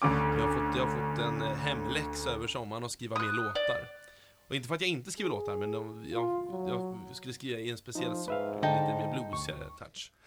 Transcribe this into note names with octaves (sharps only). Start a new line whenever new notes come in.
D2 D3 C#4 D6
D#6 F#6
D5
G#4
F4
F#3
F3 D#4
G#2 B4 E5 F5
D3 D#4 G5 A5
D2 C#6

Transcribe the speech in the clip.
Jag, har fått, jag har fått en eh, hemläxa över sommaren att skriva mer låtar. Och inte för att jag inte skriver låtar, men de, jag, jag skulle skriva i en speciell sort, lite mer bluesigare touch.